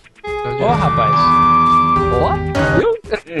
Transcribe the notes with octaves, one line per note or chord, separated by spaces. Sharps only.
G#4
F1 D#3 E3 F#3 D6
E2
G#1 E2 G4
G#1 D2 G2 C#4 D#4 F#6